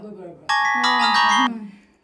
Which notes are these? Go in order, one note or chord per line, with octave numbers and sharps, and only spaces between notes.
G#5 A5 C#6 D6 G#6 A#6
B6
A5 B5 D6 D#6 F6 A#6
G#5 A#5 D#6 F6
A#5 B5 C#6 F6 G6 A#6
B5 C#6 C7 G7